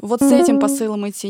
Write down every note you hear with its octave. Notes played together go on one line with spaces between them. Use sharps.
C#4
B3
F4
C#4